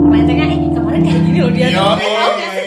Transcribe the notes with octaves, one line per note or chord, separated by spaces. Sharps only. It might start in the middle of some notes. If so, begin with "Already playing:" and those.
Already playing: E2 D3 D4 E4 F4
G2 E3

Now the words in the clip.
melencengnya, eh kemarin kayak gini loh dia Yo, nggak sih?